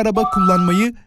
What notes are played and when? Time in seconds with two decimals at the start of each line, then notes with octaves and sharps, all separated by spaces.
0.15 F#5
0.23 D6
0.31 E6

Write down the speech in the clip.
araba kullanmayı